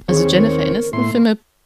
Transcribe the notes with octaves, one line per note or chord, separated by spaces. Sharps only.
D#2 C4 G#4 C#5
A#4
A2 A#3 E4 C6